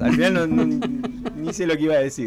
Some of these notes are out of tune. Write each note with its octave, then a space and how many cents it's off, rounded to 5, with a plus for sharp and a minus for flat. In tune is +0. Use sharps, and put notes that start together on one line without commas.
B3 -30
B3 +0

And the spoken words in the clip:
Al final no, no- ni sé lo que iba a decir.